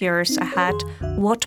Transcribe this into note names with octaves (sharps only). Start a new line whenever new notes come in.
C7
C4 D#4
C#4 B4 C#5
F2 D#3 G#4 C6
B1 F2 D3 F#4 E5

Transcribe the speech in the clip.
years ahead what